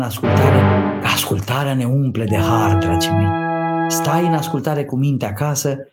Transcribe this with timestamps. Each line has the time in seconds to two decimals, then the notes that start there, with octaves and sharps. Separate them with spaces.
0.23 G2 B2 D3 G3 G#3
2.31 E3 E5 G#5